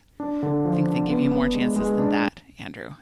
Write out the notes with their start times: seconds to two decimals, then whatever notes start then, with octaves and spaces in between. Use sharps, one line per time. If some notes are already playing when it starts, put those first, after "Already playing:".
0.20 D4
0.43 D3
0.65 F3
0.87 D4
1.09 B3
1.31 B3
1.55 G#3
1.76 G#3
1.99 D4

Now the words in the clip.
I think they give you more chances than that, Andrew.